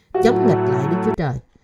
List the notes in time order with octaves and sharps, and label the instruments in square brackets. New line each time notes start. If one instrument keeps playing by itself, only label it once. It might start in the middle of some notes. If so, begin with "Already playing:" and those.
[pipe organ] A2 F#3 A3 [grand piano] F#4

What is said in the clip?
chống nghịch lại Đức Chúa Trời.